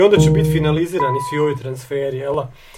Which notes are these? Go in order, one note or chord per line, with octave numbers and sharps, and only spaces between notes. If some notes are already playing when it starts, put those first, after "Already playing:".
C#2 D#3 A#4
B5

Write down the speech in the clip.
onda će biti finalizirani svi ovi transferi, jela?